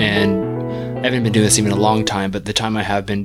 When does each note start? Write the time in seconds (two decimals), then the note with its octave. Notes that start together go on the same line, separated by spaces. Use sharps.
0.16 E4 A4
0.43 B2
0.56 B4
0.70 A3
0.96 G4 C5
1.23 B2
1.49 E4
1.75 A3 B4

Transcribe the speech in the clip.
and I haven't been doing this even a long time, but the time I have been